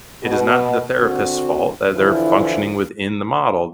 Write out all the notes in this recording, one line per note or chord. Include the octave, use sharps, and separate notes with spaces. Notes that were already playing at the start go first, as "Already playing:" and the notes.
B2
D3 C4 F#4
D3 E3 F3 E4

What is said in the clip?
it is not the therapist's fault that they're functioning within the model.